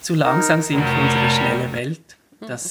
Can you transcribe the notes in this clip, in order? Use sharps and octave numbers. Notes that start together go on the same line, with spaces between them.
D#4 A#4
F1 G2 F#3 G3 A#4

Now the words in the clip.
zu langsam sind für unsere schnelle Welt, dass mhm.